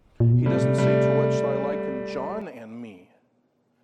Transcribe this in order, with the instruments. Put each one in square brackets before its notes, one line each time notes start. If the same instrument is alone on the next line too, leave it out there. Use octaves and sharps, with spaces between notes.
[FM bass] A#2
B2
[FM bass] C3 [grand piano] G3 A3
[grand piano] G3 A3